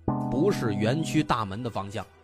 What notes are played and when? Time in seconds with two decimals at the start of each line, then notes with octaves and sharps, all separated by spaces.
0.08 C3 G#3 B3 D4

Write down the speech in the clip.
不是园区大门的方向，